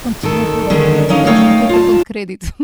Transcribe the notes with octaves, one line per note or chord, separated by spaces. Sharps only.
D#3 A4
D3 D#3 G#3 C#4
F#3 C#4 D#4 F5
A3 D#4 C#5 F5 G5
F4 A5